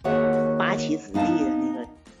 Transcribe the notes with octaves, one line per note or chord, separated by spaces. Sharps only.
D#2 F#4 G#4 C#5 E5 F#5
B3 D#4 F5 A5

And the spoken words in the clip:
八旗子弟的那个